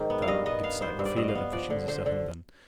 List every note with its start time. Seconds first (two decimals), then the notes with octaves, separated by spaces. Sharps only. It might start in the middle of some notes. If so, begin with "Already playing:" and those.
Already playing: G#2 D#3
0.10 B3
0.22 F5
0.28 G2 D#5
0.46 B3 D#5
0.63 B3 F5
0.81 B3 C5
0.99 G2
1.05 D5
1.17 G2 D#5
1.28 F5
1.35 B3
1.52 F3 D5
1.70 D3
1.88 D3 C5
2.06 D3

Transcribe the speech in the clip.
dann gibt es da immer Fehler, dann verschieben sich Sachen, dann